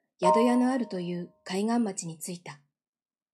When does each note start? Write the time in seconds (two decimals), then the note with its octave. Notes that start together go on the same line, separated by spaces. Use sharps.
0.23 D#5 A#5 C6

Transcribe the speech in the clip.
宿屋のあるという海岸町に着いた。